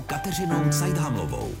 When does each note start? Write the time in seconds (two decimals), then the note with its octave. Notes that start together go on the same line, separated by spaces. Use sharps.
0.09 G5
0.51 D3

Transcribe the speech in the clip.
Kateřinou Cajdhamlovou.